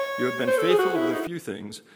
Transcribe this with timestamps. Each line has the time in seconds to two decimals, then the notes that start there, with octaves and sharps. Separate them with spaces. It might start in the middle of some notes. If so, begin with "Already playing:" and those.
Already playing: C#5
0.47 C5
0.58 A4
0.69 G#4
0.79 F#4
0.95 E4
1.12 D#4